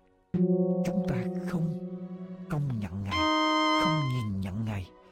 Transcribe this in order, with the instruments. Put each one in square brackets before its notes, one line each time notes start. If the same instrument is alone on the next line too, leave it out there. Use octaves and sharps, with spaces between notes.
[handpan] F3 F#3
[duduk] D#4 [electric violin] C6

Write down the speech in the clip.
chúng ta không công nhận ngài, không nhìn nhận ngài